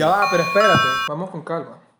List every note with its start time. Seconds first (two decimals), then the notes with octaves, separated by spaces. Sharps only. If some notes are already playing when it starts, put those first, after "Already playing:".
0.22 C#6
0.60 E6 G6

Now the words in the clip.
Ya va, pero espérate. Vamos con calma.